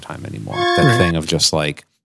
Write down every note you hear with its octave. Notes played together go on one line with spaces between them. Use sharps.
F4 C#6 G#6 A6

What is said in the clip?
time anymore. That Right. thing of just like